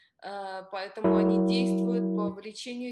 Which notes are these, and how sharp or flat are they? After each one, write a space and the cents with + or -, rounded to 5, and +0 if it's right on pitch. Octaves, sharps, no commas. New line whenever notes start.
F#3 +20 E4 +0 A#4 -10